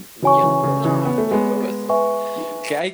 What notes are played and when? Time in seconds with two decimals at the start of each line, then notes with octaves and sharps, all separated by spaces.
0.22 C#3 E3 F#4 C#5 G#5 C#6
0.43 C#3 E3
0.63 C#3
0.84 C#3 E3
1.05 B3
1.18 A3
1.31 G#3 B3
1.89 B4 E5 G#5 C#6